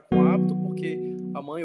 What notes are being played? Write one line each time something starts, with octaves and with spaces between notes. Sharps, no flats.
D#3 F#3 A3 B3 F#4